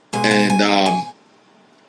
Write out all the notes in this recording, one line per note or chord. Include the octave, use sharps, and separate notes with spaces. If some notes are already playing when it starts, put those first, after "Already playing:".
B2 G#3 G#5
G#5
G#5
G#5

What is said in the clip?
and um,